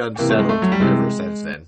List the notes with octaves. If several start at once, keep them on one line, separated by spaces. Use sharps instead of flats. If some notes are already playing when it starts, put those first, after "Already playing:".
C3 E3 A#3
A3
G#3
A3
F#3
G3
C3 E3 G#3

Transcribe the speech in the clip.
unsettled ever since then.